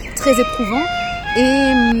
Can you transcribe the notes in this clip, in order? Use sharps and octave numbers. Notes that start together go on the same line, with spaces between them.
D#5
F5
G#5